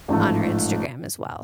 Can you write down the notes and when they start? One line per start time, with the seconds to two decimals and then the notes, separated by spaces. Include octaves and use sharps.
0.08 A1 G#2 F3 A3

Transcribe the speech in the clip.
on her Instagram as well.